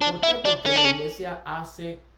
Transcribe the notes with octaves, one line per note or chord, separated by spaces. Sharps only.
D4
E4
D4
C#4
D4
C#4